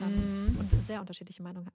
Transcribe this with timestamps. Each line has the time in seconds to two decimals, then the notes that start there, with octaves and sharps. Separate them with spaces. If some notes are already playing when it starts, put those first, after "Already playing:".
0.17 F2
0.47 E2
0.54 F2
0.73 A2